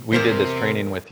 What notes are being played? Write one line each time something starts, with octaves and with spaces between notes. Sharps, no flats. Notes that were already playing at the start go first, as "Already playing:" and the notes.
E2 C3 A#4 C5